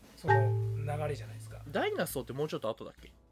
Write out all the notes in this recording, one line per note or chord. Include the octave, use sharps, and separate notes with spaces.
A2 G4 G#5 A5 G6 A#6